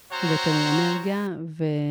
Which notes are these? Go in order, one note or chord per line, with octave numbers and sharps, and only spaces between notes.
C4 F#4 C5 C#5 F#5 A#5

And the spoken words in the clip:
ואת האנרגיה,